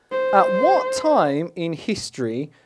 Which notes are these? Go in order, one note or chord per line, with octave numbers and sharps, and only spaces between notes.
C5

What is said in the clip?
At what time in history